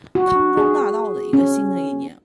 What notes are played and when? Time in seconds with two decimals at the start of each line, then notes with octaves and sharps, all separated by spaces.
0.15 F#4
0.57 G#4
1.33 C#4